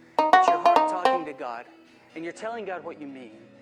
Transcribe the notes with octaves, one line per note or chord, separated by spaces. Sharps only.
D#4
F#4
F4
F4
D#4
C4